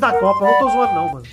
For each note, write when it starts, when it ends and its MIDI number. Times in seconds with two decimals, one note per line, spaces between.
0.09 0.20 70
0.09 0.20 78
0.23 0.38 84
0.42 0.59 74
0.42 0.59 78
0.42 0.59 83
0.62 1.08 79